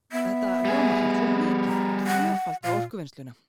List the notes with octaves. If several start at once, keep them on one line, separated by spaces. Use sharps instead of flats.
B3 E5
G3 G#4
A#5
F#5
A#2 F5